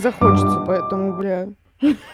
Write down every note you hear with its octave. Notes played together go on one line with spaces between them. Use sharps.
G2 D6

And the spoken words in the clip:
захочется, поэтому, бля...